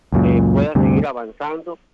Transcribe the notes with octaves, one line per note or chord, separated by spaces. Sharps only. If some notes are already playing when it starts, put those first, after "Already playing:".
C#2 F#2 A#2
D2 G2 C3